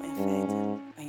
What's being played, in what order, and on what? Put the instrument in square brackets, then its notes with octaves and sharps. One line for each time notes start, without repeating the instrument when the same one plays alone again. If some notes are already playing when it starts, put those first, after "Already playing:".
Already playing: [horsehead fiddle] C#4
[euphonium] G2
G#2